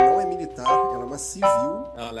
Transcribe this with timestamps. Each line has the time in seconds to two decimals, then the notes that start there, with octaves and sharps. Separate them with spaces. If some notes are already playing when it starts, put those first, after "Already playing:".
Already playing: G4 C5 F#5
0.66 G4 C5 F#5 C6
1.42 D5 G5 B5 E6